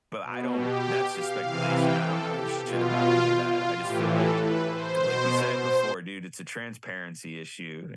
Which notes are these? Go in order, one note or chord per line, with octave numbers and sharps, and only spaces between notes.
B2
G4
F5
C3 E3 F5
G5
A4
G4
B2 F4
F4
A2 E3 G4
A4
B4
C5
B2
C5